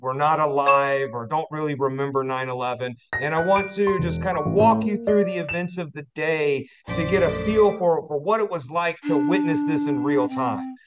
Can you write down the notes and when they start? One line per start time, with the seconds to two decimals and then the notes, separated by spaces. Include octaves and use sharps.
0.66 C#5 C#6 E7
3.13 A#6
3.37 F#6
3.56 D7
3.87 C6
3.99 E1
4.32 C#6
4.45 A1
4.59 A2
4.82 A#3
5.07 D5
5.49 E7
6.88 A#1 F#2 C5 D5 D6 B6
7.26 A3 A4 A#4
9.03 D4
10.29 C4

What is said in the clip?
were not alive or don't really remember 9-11. And I want to just kind of walk you through the events of the day to get a feel for, for what it was like to witness this in real time.